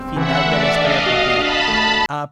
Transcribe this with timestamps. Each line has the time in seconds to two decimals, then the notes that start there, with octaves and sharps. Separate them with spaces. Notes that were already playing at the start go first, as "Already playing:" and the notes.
Already playing: G2 C4
0.15 E3 E5 F#5
0.46 A3 D5 E5
0.76 D4 D#5 F5
1.06 F#4
1.36 D4 A5 B5
1.68 A3